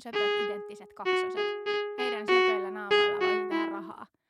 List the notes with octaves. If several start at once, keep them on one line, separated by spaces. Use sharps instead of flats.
G#4
F#4
G#4
G#4
G#4
F#4
G#4
F#4
E4